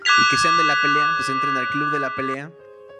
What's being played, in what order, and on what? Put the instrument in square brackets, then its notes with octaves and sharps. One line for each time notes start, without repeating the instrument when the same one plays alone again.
[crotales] D6 F#6 G#6 B6 F7